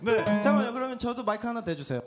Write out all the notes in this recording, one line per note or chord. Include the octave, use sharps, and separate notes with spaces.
A4
E4
G#3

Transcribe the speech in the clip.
네, 잠깐만요. 그러면 저도 마이크 하나 대주세요.